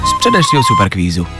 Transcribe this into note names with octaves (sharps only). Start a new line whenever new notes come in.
C6
C6
C#6
C6
A#5
C6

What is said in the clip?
z předešlého superkvízu.